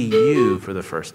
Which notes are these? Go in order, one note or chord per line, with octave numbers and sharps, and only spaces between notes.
A4
F#4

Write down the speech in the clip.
you for the first